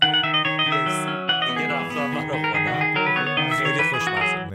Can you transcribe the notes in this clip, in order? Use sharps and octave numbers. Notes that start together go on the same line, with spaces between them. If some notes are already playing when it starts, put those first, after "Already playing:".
D#3 F#5
F#5
D#3 E5
D#5
D#3 C#5
D#5
D#3
E5
F#3
C#4
E3 F#5
D#5
B3
G#4
E3
B3
D#3
D#3
A#4
D#3 G#4
F#4
D#3
G#4
F#3 A#4
B4
B3 C#5
C#5
D#3 D#5
E5
D#3
C#5
E3 B4
G#4
E3
F#4
A#4
F#3 G#4